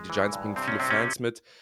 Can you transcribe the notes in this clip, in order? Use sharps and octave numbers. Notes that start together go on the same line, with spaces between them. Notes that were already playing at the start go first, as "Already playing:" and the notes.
Already playing: G#3
E3
G2
C3 C4
C#4
C3 C4
C#4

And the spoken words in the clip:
die Giants bringen viele Fans mit,